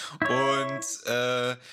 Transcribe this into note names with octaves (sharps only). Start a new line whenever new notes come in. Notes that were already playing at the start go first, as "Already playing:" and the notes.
E4 C#5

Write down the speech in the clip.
und äh,